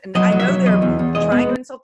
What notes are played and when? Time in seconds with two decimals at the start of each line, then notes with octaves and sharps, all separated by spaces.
0.15 F#3 D#5
0.32 F#3
0.40 E5
0.48 F#3
0.66 E2 D#5
0.82 E2
0.99 E2
1.15 G#3 D#5
1.32 B3